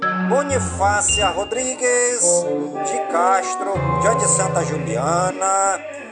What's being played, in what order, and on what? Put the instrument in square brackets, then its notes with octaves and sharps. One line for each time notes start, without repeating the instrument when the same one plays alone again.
[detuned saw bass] F#3 [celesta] E6 G#6
[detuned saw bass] F#2
F2
[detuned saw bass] C#2 [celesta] F7
[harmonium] F3
D3
G4
B3
F#4
[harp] E2 C#3 C5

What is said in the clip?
Bonifácia Rodrigues de Castro, dia de Santa Juliana,